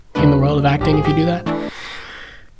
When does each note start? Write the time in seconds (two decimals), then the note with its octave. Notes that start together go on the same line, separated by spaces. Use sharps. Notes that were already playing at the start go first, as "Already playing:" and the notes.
0.15 D#2 C#3 F#3 A3 D4 B4
0.81 A#1 G#2 F3 G4
0.93 G#4
1.05 G4
1.46 E3 A3 D4